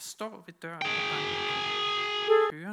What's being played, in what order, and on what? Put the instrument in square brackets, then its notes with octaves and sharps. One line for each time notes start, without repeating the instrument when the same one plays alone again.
[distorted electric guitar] G#4 G5
[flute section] G#4 A4